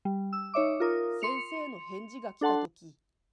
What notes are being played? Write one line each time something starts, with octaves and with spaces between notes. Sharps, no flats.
G3
E6
D#4 C#5 E5 D6
F4 A#4 D#6
C6 C#7 F7
D4 A4 F#5 A5 C6